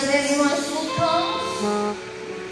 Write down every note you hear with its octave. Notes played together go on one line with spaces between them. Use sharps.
C5
G#3